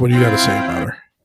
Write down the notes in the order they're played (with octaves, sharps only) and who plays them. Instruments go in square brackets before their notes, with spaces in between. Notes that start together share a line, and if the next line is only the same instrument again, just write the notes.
[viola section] C4 E4 F4 G5